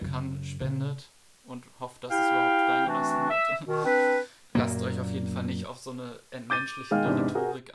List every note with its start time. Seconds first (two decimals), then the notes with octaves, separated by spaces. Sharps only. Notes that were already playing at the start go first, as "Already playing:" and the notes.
0.01 F#2 C#3
0.61 A#2 C#3
2.11 E4 G4 F5 G5
2.86 E3 A3 C4 D4 F#4
3.30 E5
3.66 B2 D#3
3.85 C4 D4 B4
4.55 F#2 A#2 A#3
6.50 D6 G6 A6 D#7
6.91 D#3 G#3 F5 G5 F6
7.05 E2 G#2 C3 E3 D4
7.35 F#4 G#4 A#4 F#5